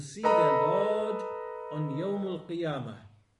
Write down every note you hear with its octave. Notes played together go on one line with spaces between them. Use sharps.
A4 B4 D#5 A#5 B5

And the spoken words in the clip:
see their Lord on Yawmul Qiyamah.